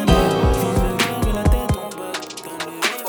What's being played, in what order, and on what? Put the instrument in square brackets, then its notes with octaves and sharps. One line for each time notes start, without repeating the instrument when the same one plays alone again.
[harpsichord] C2 E3 B3 G4 D#5 B5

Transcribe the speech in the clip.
le bac, vise le cœur et la tête on bat. Dans le bif